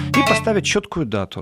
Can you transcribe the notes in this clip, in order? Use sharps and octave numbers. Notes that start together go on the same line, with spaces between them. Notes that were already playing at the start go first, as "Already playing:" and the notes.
Already playing: F2 C#3 F3 G#3 D4
C#4
A3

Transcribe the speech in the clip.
И поставить четкую дату.